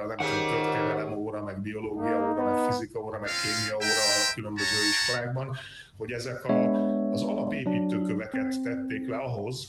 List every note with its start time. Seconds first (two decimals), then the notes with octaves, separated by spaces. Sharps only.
0.20 D#3 C#4 G4 G#4 C5 F#5
1.96 A#3 D#4
2.38 B3
3.26 C4 C#4 F4 F5
3.82 A#4 E5 G5
4.58 C#4 F#4 C#5 A5 A#5
6.49 G#3 B3 D4 C#5 E5
7.66 F#3 D4
8.34 C4